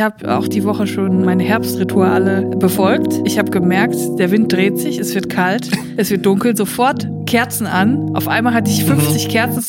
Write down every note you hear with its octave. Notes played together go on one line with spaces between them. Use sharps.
G#2 F#3 B3 D#4
G#2 F#3 B3 D#4
G#2 F#3 B3 D#4
G#2 F#3 B3 D#4
D3 F3 B3 F4
D3 F3 B3 F4
D3 F3 B3 F4
D3 F3 B3 F4
G#2 D#3 A#3
G#2 D#3 A#3
G#2 D#3 A#3
D#3 A#3